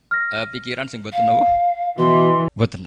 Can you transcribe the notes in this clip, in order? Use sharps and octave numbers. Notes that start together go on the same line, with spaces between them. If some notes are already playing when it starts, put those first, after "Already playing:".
F6 A#6
F5
B2 E3 C6